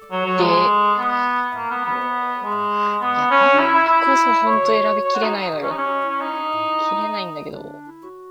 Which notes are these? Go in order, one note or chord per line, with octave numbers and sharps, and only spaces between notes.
F#3
F#3
G#3
B3
A#3
B3
B3
G#3
B3
C#4
E4
E4
E4
C#5
C#5
F#4
D#4
C#4
D#4
C#4
C#4
D#4